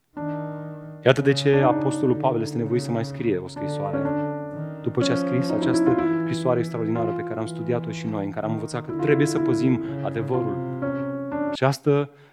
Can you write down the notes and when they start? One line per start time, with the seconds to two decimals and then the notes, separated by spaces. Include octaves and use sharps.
0.17 D#3 D4
1.14 C#3
1.53 D4
1.63 D#4
2.11 D3
2.59 C#3
3.56 D3 D4
3.93 C#4
4.05 D4
4.52 D#3
5.01 F3 C#4
5.50 D#4
5.62 E4
5.74 E4
5.86 F4
5.98 E3 E4
6.95 F4
7.44 E3
8.41 D#3
8.89 D3 E4
8.99 F4
9.10 E4
9.37 E4
9.86 C#3
10.34 C3 F4
10.82 C#4
11.32 D4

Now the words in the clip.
Iată de ce Apostolul Pavel este nevoit să mai scrie o scrisoare după ce a scris această scrisoare extraordinară pe care am studiat-o și noi, în care am învățat că trebuie să păzim adevărul. Această